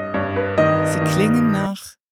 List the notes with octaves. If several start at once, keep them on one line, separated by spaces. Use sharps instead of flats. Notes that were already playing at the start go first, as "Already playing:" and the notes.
Already playing: G2 C#5 D#5
G2 C#5
B4
D#3 D#5
D#3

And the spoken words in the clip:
Sie klingen nach